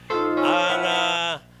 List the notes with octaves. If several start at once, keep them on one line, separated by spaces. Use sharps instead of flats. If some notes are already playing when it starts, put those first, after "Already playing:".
D#4 F4 A4 C5
C#4
E4 B4 F#5 F6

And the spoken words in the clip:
Ang... ah,